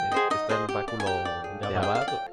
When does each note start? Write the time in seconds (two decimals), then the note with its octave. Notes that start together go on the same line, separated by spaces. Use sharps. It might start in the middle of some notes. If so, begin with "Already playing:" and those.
Already playing: G5
0.12 G#4 C5 D#5
0.30 D#4 D#5
0.49 G#4 C5 D#5
0.69 G4
0.88 D5
1.00 G#5
1.06 G4 G5
1.25 D5
1.44 G#4
1.63 D5
1.83 G#4 G5
1.95 F5
2.01 D5
2.08 G5